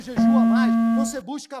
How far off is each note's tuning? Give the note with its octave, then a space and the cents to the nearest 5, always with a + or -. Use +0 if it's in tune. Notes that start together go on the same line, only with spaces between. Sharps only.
A#3 -35